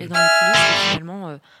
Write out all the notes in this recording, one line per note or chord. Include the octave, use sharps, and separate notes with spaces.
E5 G#5 F6
D3 G3